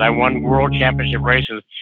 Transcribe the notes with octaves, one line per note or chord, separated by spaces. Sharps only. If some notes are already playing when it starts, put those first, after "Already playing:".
Already playing: D2 D3
C#2 C#3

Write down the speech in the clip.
I won world championship races.